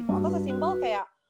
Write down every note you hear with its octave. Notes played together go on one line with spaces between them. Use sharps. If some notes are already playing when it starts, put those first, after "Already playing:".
G2 F#4
B4
F#4
B4